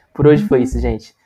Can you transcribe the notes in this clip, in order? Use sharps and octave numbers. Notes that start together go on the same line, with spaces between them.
C#3
G#3
C4
B1